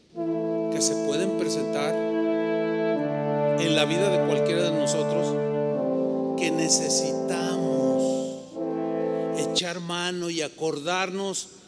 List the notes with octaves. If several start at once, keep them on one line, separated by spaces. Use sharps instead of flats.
E3 A3 E4
D3 A3 D4
A2 E3 G3 C4
E3 A3 C4 E4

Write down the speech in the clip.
que se pueden presentar en la vida de cualquiera de nosotros que necesitamos echar mano y acordarnos